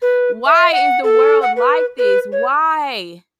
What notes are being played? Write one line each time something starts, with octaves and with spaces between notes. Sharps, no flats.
B4
E5
F#5
A4
F#5
B4
B4
C#5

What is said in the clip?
Why is the world like this? Why?